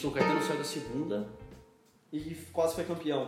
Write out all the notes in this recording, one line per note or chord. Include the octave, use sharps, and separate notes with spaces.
D#4 A4 A#4 D#5